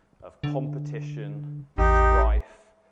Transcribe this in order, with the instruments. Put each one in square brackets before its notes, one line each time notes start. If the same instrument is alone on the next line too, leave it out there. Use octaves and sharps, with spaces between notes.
[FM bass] D3
[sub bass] A1 [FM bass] E2 [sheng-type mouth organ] D#4 G4